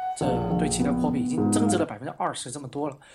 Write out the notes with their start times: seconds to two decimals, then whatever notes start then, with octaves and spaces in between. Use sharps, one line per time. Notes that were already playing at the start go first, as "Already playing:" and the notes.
Already playing: F#5
0.21 A#1
0.50 A#1
0.80 B3
1.08 B3
1.38 G#2
1.67 F5